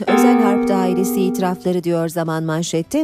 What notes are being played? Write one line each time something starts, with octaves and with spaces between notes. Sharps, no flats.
B3 G4 G#4 A#4 F#5 G5